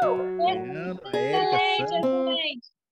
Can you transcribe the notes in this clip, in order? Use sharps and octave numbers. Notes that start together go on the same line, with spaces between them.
F#3
G#4
C4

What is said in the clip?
acompanhando, a Érica excelente,